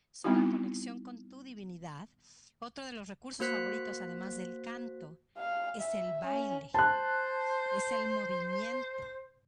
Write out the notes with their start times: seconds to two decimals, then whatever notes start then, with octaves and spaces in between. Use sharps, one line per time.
0.24 G3 B3 C4 D#4 E4 F#4
3.40 A#3 F#4 C5 F#6 B6
5.38 F5
5.80 E5
6.25 C#4
6.74 C5 A5 F#6